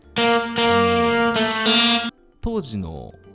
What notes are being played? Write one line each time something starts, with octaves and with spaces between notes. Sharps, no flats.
A#3
A#3
A3
A#3